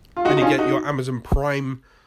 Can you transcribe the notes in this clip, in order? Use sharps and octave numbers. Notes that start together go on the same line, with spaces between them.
F4
D#4 F#4
D#4
C#4 F4
D#4 F#4